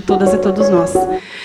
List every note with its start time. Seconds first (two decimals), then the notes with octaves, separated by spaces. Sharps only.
0.09 F#4
0.27 C#5
0.44 C#5
0.60 C#5
0.78 C#5
0.95 F#4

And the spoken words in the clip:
todas e todos nós.